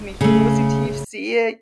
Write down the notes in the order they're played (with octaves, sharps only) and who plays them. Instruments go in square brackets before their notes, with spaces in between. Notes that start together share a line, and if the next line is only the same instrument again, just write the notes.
[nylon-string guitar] C#3 A3